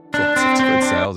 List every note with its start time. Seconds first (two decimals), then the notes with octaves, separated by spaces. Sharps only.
0.14 D4
0.36 C4
0.59 C4
0.82 D4